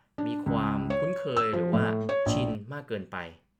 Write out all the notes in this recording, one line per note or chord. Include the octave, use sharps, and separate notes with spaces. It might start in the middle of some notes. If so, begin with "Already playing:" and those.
D4
C#2
C#5
E6
F3
A2
C#5
A#1